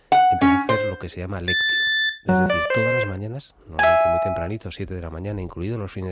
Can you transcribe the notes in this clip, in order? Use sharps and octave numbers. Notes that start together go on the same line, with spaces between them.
F#5
C#4
C5
A6
F#3
D5
C5
E5 G#5